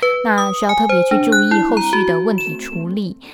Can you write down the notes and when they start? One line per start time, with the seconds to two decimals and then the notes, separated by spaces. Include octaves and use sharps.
0.02 B4
0.38 D#6
0.69 G#5
0.89 C5
1.11 D4
1.32 F#6
1.51 E4
1.77 A#5
1.93 F#4
2.38 E7